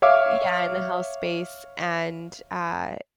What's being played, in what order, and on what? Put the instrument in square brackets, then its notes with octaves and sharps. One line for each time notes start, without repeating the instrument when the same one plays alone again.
[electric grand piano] C#5 E5 F5 D6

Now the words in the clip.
yeah. yeah, in the health space, and uh,